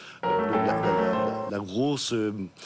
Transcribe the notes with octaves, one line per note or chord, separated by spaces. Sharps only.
F#3 A#4
A3
A2 A4
A1
F#3 A#4
A3
A2 C5